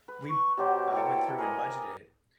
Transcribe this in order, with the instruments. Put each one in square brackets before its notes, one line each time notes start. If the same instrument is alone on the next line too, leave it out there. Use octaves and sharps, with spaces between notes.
[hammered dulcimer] B4
[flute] C#6
[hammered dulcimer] B2 F#3 C5 [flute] G4
[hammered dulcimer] E4 A4 [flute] G5
[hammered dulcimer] A#4 D5 D#5 [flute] G#5